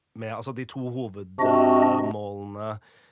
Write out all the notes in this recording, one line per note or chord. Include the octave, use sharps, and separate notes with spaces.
C3 D4 F#4 D#5